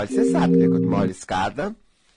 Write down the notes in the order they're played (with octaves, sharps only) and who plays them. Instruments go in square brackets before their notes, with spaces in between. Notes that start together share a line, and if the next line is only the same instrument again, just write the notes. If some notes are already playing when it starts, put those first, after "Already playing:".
[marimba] C4 G4 A#4
F3
C4 G4 A#4
A#2
G#3 C#4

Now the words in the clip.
Olha, você sabe, né? Quanto maior a escada,